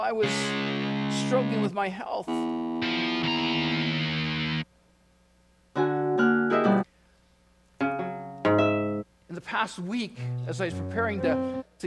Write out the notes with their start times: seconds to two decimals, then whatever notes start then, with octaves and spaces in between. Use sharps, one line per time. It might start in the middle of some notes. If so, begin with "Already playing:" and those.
0.23 C#3 G#3
2.27 E2
2.83 F3
3.23 D#2 A#5
5.75 D3 F#4 G#5
6.18 D3 A#3 G#5 F6 F#6
6.50 E4 G4 G#4 A#4 D#5 E5
6.64 D2 B2 F3 G3 B3 D5
7.81 C#3
7.99 F#3
8.45 G#2
8.58 E5
10.15 B2
10.67 F#2
11.19 C4